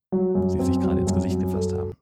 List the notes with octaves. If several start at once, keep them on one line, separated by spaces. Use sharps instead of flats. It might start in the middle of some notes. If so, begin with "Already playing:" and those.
F#3
F#2
C4
F#3
F#2
F#3
A4